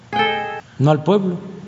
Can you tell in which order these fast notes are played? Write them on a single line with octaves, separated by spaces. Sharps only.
G#4 G5 A4 D#5